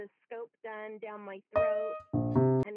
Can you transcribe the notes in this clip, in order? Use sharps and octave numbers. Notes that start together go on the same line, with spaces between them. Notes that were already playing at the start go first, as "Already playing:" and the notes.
D#5
A#1
C3